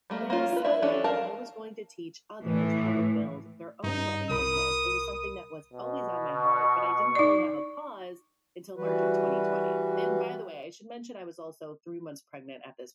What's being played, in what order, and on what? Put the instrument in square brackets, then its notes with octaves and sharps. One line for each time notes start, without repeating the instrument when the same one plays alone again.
[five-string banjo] G3 A3 A#3
A#3 C#4 F4
F4 B4
D4 E4 D5 E5
E3 C#4 D4 A4
A#4 F5 A5
[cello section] A2 E3 A3
[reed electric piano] G2 [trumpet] D#4
[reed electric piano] C2 A#4 B5 [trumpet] D#6
[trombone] B2
[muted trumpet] C#6
[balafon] D#4 D5
[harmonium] E3 G3 F#4 B4